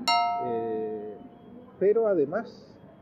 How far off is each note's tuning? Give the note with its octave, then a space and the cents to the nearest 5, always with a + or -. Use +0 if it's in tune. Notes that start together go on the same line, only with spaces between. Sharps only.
F5 +15 A#5 +0 E6 -15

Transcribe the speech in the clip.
Eh, pero además,